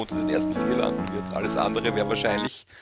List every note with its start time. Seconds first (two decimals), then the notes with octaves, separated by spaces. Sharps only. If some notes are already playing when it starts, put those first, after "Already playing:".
0.12 F#2 D#4
0.55 E3 A3 B3 C#4
0.98 F#2
1.42 E3 A3 C#4
1.84 G#2 C#3
2.28 G#3 D#4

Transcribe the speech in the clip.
unter den ersten vier landen wird. Alles andere wäre wahrscheinlich